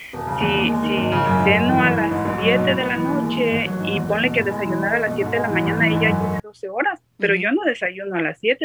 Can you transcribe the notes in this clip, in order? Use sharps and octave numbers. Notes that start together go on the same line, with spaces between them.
E1
C#3
E2
D#2
G#3
D#3
G#1
C#3
F#2
G#2
A3
E3
A1
E3
G#2
B1
F#3
B2
A2
B3
E3
D#2
G#3
D#3
A1
F#3
G#2
E2
A3
B2
A2
G#3
E3
C#2
A3
B2
G#2
G#3
E3
A1
E3
G#2
F#2
A3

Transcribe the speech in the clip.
si, si ceno a las 7 de la noche y ponle que desayunar a las 7 de la mañana, ella ayune 12 horas, pero yo no desayuno a las 7,